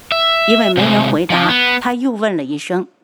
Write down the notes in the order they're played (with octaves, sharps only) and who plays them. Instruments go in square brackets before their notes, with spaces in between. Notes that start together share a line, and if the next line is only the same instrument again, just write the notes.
[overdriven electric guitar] E5
C3 G#3
F3
B3